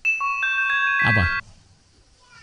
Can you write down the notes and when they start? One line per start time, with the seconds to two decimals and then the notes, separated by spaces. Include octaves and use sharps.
0.05 E7
0.21 C#6
0.43 G6
0.70 G#6
0.87 D#7
1.00 B6
1.22 F6